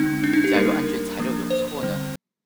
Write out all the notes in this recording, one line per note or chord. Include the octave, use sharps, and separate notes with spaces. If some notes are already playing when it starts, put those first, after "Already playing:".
Already playing: D3 G#3 C4 D#4
D4
D#4
G4
G3 A#3 D4 A#4
F3 A#3 D4
C5
D3 G3 C4